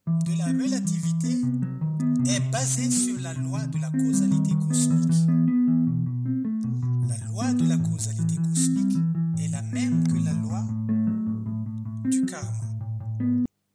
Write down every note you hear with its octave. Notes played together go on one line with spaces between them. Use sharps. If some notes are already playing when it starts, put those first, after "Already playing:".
E3
E3
C4
G3
E3
E3
B3
C3
F#3
D#3
B3
C3
C3
C3
B3
F#3
C3
C3
D#3
D#3
C4
G3
D#3
D#3
B3
E3
E3
B3
B3
E3
B2
B2
C4
A3
B2
B2
A2
A2
B3
E3
A2
A2
E3
E3
C4
G3
E3
E3
A2
A2
B3
E3
A2
A2
A2
A2
A3
F#3
A2
A2
A2
A2
C4
F#3
A2
A2
A2
A2
B3